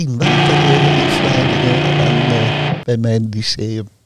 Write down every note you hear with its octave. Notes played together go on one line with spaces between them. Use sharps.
D3 F3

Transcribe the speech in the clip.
water eh, in Vlaardingen aan, eh, bij mijn lyceum.